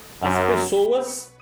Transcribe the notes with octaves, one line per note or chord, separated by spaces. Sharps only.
F#2